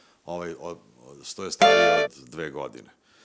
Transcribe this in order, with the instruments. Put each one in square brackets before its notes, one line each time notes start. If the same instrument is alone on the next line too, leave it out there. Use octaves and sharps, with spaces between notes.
[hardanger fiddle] A3 D5 [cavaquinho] F5